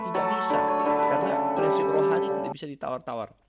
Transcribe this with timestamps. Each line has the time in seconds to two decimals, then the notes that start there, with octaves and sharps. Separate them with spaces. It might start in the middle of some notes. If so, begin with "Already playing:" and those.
Already playing: A3 B4
0.14 F#3 A4
0.50 D3 B4
0.68 C#5
0.79 A4
0.85 D3 B4
0.99 A4 B4
1.21 C#3 A4
1.56 G3
1.82 A4
1.93 G3 B4
2.28 C#3